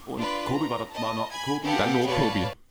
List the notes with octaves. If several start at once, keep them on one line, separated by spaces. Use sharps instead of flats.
D4 F4 B4 D5
A#5
D#5 A5
G#5 B5 G#6
B3 G4 A4 F5 F#5 G#5
B4 C#5 D5 F5 A5